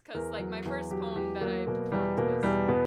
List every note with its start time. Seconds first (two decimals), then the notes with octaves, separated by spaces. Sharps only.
0.14 E2 A#4
0.39 F#3
0.65 E2
0.91 F#3 G4
1.15 E2 G4
1.41 F#3 A#3
1.67 B2 A#3
1.92 E2 G3
2.18 B2 A#3
2.43 E2 G3
2.68 B2 B3